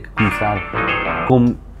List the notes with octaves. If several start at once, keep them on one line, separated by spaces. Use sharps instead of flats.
D#3 G3 A#3 F4 A4 C#5
D4
A4 A5
A1 A#2 F3 F#3 D#4
D#3 G#4 A4 C5 C#5
E2 D3 F3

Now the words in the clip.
que começar, como